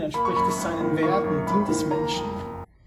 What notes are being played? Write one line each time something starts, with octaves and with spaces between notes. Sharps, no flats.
A#3 B5
C#6
F#2 B5
G#1
D#3
A#3 C#6
F#2
G#1 B5
D#3
A#3 A#5
F2
F#1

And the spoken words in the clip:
Entspricht es seinen Werten? Dient es Menschen?